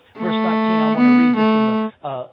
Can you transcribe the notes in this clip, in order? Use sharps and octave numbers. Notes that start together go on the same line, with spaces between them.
A3
B3
A3